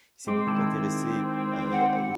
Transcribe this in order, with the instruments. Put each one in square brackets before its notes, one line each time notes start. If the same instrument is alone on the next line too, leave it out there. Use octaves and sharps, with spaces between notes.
[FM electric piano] G#3 C6 D6 [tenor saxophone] C4
[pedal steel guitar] D#3 E4 A5
[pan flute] F#5